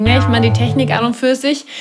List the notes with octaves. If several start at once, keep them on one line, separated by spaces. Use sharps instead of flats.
G2
A2
D3
A3